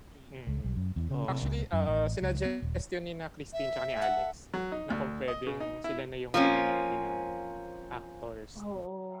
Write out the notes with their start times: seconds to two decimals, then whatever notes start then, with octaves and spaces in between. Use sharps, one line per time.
0.47 C#2
0.64 B1
0.76 F#2
0.96 E2
1.10 C#3
1.28 C3
1.42 C#2
1.73 F#2
1.87 A1
2.22 C#2
2.45 B3
2.62 D#1
3.53 E5
4.02 A4 F#5
4.54 F#3
4.72 D#4
4.90 D2
5.28 D#5
5.46 C#3
5.60 D#4
5.84 E4
6.34 F3 A#3 C4 C#4